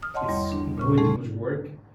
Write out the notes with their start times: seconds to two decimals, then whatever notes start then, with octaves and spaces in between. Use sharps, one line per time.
0.02 D#6 F6
0.14 C#5 D#5 F#5 A5 C6
0.28 E2 G3 C#5 C6
0.52 D4
0.78 A#2 C#3 C#6
0.98 G3 A3 C4 D#4 G#4 A4